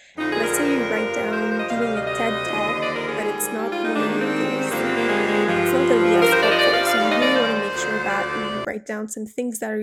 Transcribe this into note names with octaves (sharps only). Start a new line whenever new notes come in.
F2 D3 F3 D#4
G#4
A#4
A#4
G2 F3
C5
A#4
C5
D#5
D2 C3 G3 F5
F5
D#5
D#5
D#2 D3 F3
D5
A#4
G#4
G#2 G3
G4
F4
D#4
G#2 D#3 G3 D4
A#3
C4
G2 D3 F3 A#3
C4
A#3
G#3
G#3
G2 F3
G2 F3 A#4
C5
D5
D#5
D5
F5
F5
D#2 D#3 G3 F5
D#5
D5
C5
D2 D3 F3
D5
C3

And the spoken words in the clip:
let's say you write down doing a TED talk, but it's not one of your goals. It's not going to be as helpful. So you really want to make sure that you write down some things that are